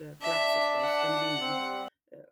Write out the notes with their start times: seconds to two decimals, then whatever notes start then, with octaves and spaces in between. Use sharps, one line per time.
0.22 D4 E5
0.81 F#5
1.40 C4
1.60 G3